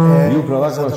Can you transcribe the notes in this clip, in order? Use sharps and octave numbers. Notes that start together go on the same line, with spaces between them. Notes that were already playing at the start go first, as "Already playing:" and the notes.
Already playing: E3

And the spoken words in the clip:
É, Iam pra lá exatamente.